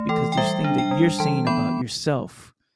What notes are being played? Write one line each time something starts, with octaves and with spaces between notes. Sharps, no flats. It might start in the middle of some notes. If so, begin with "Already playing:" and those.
Already playing: A3
E3 A4
G5
G3 E5
D4
G5
G3
E3 A5
B3 B5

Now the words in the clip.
because there's things that you're saying about yourself